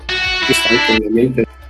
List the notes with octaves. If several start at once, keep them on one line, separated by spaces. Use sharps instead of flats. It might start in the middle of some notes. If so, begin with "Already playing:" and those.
F#4
E4
D4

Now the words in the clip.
stanco ovviamente